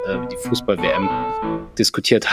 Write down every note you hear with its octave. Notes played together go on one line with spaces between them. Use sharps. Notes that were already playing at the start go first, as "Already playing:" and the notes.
Already playing: B4
B2
B2
B2 A4
C#5
B4
A4
B2
A2 E3